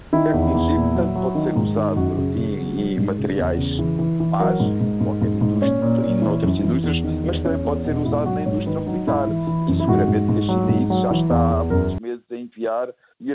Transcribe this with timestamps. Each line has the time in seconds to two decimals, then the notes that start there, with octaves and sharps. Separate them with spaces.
0.13 D#3 E4
0.33 E2
0.54 E2
0.75 A#2
0.95 F#3
1.15 F#3
1.35 D#3
1.56 G#2
1.76 D#3
1.96 F#2 F#4
2.17 C#3
2.37 C#3
2.57 F#3
2.77 F#3
2.97 G#2
3.18 C#3
3.38 E2
3.58 C#3
3.79 E3
3.99 E3
4.20 E3
4.40 F#3 A#4
4.60 G#2
4.81 G#2
5.01 G#2
5.22 G#2
5.41 G#2
5.61 A#2 C#4
5.82 A#2
6.02 A#2
6.22 E3
6.43 F#2
6.63 E3
6.83 E2
7.04 D#3
7.23 E2
7.45 E2 C#4
7.65 E2
7.85 B2
8.05 G#2 E4
8.25 F#3 F#4
8.46 G#2 C#5
8.66 D#3 B4
8.86 F#3 D#4
9.07 G#2 E4
9.27 E3
9.47 E3
9.68 F#2
9.80 E4
9.88 G#2 F#4
10.08 G#2
10.29 G#2
10.48 F#3
10.69 G#2
10.90 F#3
11.11 E3
11.30 E2
11.50 E2
11.70 F#2 A#4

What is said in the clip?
Tecnologia que tanto pode ser usada em, em materiais paz, em qualquer indústria, em outras indústrias, mas também pode ser usado na indústria militar. E seguramente que a China isso já está há muitos meses a enviar e a